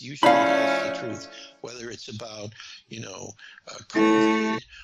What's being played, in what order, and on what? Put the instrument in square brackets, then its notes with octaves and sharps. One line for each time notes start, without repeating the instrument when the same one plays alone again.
[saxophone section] F3 A3 C#4 [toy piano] E4 D5 [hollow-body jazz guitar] F5 B5
[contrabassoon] A2 [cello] A3